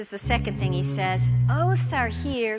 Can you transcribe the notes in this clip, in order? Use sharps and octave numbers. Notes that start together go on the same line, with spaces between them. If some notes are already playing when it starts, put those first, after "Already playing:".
C#2
C#3
B1
B2
E2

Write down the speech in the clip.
is the second thing he says. Oaths are here